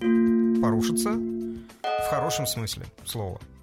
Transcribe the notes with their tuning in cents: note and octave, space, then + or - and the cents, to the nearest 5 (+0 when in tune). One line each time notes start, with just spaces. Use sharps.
A#3 -40 F4 +5
A4 -35 D#5 +0 F#5 +0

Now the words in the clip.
порушатся в хорошем смысле слова.